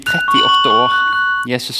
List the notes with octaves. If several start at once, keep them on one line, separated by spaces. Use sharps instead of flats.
F#6 F7
C#6
F#7
C#6
C#6
F#6
F#6